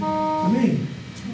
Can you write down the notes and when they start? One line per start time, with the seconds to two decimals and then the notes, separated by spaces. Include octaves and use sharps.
0.01 D#4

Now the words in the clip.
Amém?